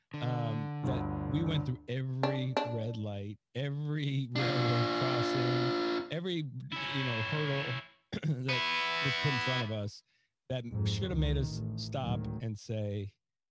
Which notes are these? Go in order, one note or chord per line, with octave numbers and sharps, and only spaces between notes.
D3
G1 D2
D4
D4
D4 F4
C#4 E4
B3 E4
F2 G#2
C#2 D#3
A1
A1 D2 G#2 D#3 F#3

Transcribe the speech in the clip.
um, that we went through every red light, every railroad crossing, every you know hurdle that was put in front of us that should have made us stop and say